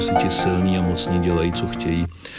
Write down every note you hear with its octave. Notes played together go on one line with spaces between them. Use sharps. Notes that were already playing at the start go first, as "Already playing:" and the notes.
Already playing: C#3 A#3
F5
F3 F#5
F3 G5
D4
A#3
F3
F3
A#2
A#2